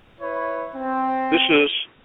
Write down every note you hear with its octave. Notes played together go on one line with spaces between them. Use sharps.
E4 B4 C#5
C4